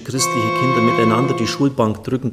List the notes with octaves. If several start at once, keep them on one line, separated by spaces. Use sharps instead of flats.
E3 F4 C5 C#6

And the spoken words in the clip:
christliche Kinder miteinander die Schulbank drücken,